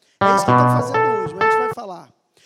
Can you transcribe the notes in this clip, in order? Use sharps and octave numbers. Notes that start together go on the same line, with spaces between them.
G3
B2
A4
A4